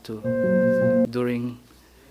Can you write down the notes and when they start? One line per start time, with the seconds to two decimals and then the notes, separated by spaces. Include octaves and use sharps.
0.23 A#2 C5
0.44 F#3
0.62 A#2
0.81 A#2